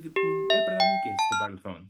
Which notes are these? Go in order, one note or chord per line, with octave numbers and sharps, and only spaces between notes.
G4
E5
G5
A5
F6